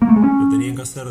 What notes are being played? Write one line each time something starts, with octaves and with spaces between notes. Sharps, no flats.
A#3
A3
G#3
C#4